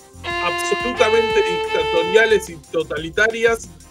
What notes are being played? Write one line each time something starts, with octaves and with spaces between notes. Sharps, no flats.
F4
A4
A4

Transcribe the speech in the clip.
absolutamente dictatoriales y totalitarias,